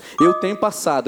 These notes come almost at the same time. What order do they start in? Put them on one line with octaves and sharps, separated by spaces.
D6 D#6 D#5